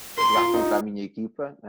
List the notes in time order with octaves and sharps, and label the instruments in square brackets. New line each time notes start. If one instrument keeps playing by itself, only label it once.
[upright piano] A#4 [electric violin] C6
[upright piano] F4
D#4